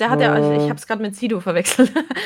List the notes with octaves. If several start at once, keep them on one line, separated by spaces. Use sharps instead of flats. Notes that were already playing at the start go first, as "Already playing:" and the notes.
D3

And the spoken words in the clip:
Der hat ja, also ich habe es gerade mit Sido verwechselt.